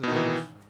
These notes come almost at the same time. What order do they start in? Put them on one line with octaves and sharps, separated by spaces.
B2 D#4 D#3 E3